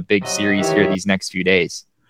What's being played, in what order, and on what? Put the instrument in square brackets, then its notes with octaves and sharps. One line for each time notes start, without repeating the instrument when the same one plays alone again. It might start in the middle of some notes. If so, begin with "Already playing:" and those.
[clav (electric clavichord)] C3 F#3 [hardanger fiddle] D#5
[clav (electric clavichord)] D#3 D#5 F#5 [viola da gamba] E3 C#5 [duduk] G4 [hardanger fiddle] E5